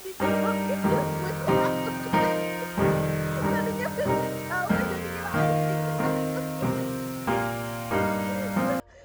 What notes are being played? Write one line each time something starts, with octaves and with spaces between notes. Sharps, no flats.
G2 G3 D#4 G4 A#4
F2 D#3 A#3 D#4 G4
C3 F3 C4 D#4 G4
F3 D#4 A#4
F2 C3 D#3 G3
G2 G3 D#4 A#4
C3 G3 D#4 A#4
F2 F3 A#3
D#3 A#3 F4
D#3 C4 F4 A#4
C3 F3 C4 G4 A#4
A#2 A#3 G4 A#4
G2 G3 A#3 D#4
A#2 F3 C4 F4